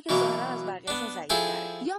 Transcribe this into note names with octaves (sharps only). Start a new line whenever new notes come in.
B2 E3 F#3 A#3
B3 D4
F3 E4 G#4 A4 G5 G#5